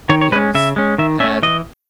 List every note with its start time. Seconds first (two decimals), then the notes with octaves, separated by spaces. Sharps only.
0.09 D#3 C#5
0.21 C#5
0.32 G#3 B4
0.36 C#4
0.55 C#3 E5
0.76 G#3 C#4
0.98 D#3 E5
1.20 C#4 E5
1.24 A3
1.43 E3 D#5